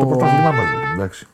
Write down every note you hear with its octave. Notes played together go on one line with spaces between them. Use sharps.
G4
A4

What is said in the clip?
Το πρωτάθλημά μας, δηλαδή, εντάξει.